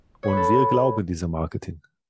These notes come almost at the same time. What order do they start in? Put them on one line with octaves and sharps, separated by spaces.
C#5 B5 B4 A4